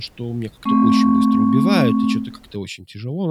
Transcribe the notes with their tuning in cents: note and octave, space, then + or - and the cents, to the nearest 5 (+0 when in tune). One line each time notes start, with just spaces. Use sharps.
A3 +0 C4 +0 C#6 +0